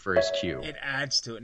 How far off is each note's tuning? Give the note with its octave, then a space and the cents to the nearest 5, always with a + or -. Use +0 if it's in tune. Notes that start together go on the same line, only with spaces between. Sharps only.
C#5 +10 E5 -10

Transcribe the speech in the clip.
for his cue. It adds to it.